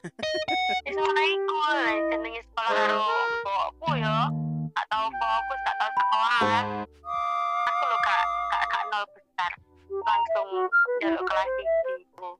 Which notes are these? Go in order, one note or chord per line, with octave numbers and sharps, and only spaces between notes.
D#5
F#5
G4
E4 D#5
G#3 C5 D#5
A#4
D#2
G5
B5
G#2 C5 A5
F5 D6 D#6
G4
A#5
E5
F#4
F6
B4
E4
F#4
D#5
C5
E5
C5